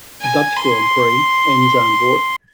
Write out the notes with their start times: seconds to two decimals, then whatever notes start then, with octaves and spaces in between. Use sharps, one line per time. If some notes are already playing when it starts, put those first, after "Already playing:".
0.21 G#5
0.56 C6